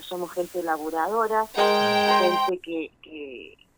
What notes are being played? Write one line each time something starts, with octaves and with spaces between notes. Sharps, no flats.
G#3 A#4 C5 G5
C5 A#5 B5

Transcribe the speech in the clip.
Somos gente laboradora, gente que, que,